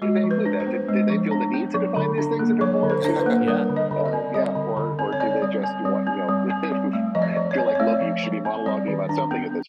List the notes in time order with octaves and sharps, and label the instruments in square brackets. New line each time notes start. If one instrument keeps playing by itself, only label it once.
[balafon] G#3 F#4
F3
B4
D4
C5
B3
G#3
F3
D4
B3
F#3
D3
D4
A#3
F#3 C#5
D3
C5
D4
B4
A#3
G3 A#4
D3
D#5
D3
D5
C4
G3 D#5
D3
D3
C4
C#5
C4 D5
G3
C4
G3
C4
G3
C4
G3
A3
F3 D#5
D5
F3
C#5
C4
C#5
A3 D5
F3
F3
C4
G3 D5
D#3
D4
B3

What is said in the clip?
did they include that? Did did they feel the need to define these things a bit more? To uh, Yeah. uh, yeah, or or did they just you want you know feel like Loki should be monologuing about something at this